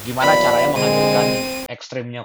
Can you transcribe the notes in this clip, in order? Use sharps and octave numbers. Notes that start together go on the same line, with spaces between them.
D#2 F3 B3 D5 B5
A#1 D3 G#3 C4 D#7